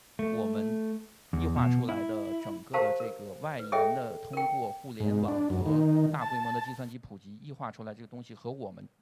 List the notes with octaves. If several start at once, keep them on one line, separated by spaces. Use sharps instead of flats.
A3
E2
B2
E4
G4 A#4 C5 F5 A5 A#5
A#4
B4
G#4 A4 C#5 D#5 E5 G5
A#4 G5
G#2
D4
F#2
D#3
A5